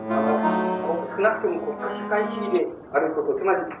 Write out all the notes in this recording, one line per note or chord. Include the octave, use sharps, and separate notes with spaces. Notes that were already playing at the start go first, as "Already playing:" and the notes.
Already playing: A2
A3 F4
F4
F#3 D#4
A2
A2
G#3
G#3 B3
G#3 A#3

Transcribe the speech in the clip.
あの、少なくとも国家社会主義であること、つまり、